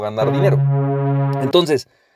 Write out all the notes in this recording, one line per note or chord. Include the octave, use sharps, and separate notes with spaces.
C#3